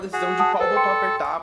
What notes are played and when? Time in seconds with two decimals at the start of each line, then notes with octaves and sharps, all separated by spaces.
0.13 F#4 G#4
0.39 F#5 A5 D#6
0.60 A4 B4 C5
0.76 G5 C6 C#7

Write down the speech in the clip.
a decisão de qual botão apertar,